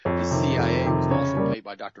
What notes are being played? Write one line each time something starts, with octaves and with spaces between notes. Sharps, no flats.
F2 C#5
C3 D#3
F2
C3 D#3
C#3 C#5
G3 A#3